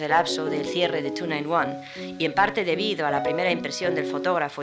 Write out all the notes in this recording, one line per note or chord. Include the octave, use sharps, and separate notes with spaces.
C#3 B4 D#5
C#4 F#4
F#3 C#4 D#4 G#4
F#4 B4
C#3 G#4
B4
D#4 G#4
F#3 C#4
C#3 C#5 F#5
F#3 C#4
C#3
F#3 C#4
C#3 D#5
F#5
B4 D#5
F#3 B3
C#3 C#4 F#4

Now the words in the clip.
del lapso del cierre de 291, y en parte debido a la primera impresión del fotógrafo